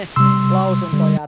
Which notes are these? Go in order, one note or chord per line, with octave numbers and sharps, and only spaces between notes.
C3 G3 C6 E6
D3 G3